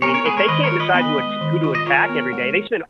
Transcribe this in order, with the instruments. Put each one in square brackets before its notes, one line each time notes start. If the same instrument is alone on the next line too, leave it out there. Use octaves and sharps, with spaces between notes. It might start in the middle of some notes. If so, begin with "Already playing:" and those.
[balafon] B3 [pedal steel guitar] A#4 C#5
[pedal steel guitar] A#4 C#5
[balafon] G#3 [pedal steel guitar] G#4 B4
[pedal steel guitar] A#4 C#5
[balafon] D#3 [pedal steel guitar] B4 D#5
[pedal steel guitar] A#4 C#5
[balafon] F4
[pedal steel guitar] B4 D#5
[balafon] B3 [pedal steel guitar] B4 D#5
[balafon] G#3
D#3
F4
[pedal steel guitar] D#5
[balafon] F4 [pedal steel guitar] A#4 C#5
[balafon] B3
G#3